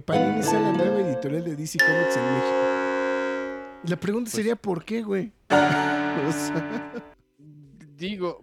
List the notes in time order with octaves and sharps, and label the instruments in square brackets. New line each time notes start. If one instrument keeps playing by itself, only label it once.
[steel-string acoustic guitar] D#2 B3 B4 F5 F#5
D3 E4 A5
A#3 C5
[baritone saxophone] F#2 [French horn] C5 [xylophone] A6
[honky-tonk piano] F#2 D3 D4 F#5 A#5 F6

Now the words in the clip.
Panini sea la nueva editorial de DC Comics en México. La pregunta pues sería ¿por qué, güey? o sea, digo,